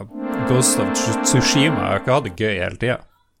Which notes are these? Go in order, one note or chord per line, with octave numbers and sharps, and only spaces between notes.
A3 A#3 C4 D4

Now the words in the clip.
Ghost of Tsushima. Jeg har ikke hatt det gøy hele tida,